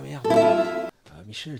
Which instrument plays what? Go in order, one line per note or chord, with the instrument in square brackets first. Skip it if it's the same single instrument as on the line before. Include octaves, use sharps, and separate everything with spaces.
[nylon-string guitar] A4
E4
E5
F4